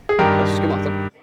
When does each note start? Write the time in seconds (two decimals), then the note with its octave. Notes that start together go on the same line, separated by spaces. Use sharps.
0.09 G#4
0.19 G2 D#3 G4 A#4